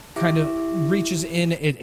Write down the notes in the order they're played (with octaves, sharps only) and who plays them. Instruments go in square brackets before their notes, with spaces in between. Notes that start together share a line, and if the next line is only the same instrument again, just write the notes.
[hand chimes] E4 G4 E5 D6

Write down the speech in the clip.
kind of reaches in. It,